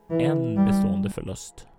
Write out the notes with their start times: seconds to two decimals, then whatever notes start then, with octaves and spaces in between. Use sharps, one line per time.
0.10 E3
0.56 G3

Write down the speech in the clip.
en bestående förlust.